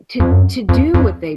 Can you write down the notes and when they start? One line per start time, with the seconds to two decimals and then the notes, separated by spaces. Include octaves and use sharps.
0.20 F2
0.31 F#2
0.69 F2
0.94 F2